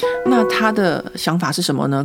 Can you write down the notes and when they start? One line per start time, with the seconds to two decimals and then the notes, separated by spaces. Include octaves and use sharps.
0.03 B4
0.14 F5
0.26 F#4
0.37 B4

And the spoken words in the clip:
那他的想法是什么呢？